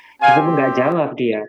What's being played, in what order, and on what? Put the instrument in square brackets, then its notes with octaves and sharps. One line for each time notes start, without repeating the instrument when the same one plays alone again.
[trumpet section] C4 G4 F5 G#5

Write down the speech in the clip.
Tetap nggak jawab dia.